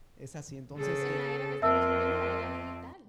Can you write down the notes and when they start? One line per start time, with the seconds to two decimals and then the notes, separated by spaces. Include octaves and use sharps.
0.78 C#3 G#4 A4
1.62 F2 C4 A#4 E5 A5 E6